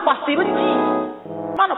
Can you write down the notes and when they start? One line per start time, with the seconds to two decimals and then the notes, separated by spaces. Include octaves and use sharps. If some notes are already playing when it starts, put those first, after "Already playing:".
0.35 A2 F#3 B3 D#4 G#4
1.25 G#2 E3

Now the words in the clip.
pasti benci. Mana